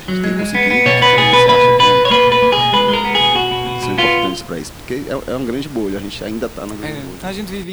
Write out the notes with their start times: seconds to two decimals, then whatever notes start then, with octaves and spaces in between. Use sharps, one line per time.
0.08 F#3
0.24 G#3
0.39 G#3
0.55 B3
0.70 B3
0.86 B2 C#5
1.02 B3 B4
1.17 B2 G#4
1.33 B2 B4
1.48 A#3 B4
1.64 B2
1.79 B2 B4
1.95 B2
2.05 C#5
2.10 A#3 B4
2.26 B2
2.32 B4
2.42 A#3
2.52 G#4
2.58 B2
2.73 G#3 B4
2.88 G#3 A#4
3.05 B3
3.15 B2 G#4
3.35 B2 F#4
3.51 B2
3.66 B2
3.83 B2
3.98 B3 F4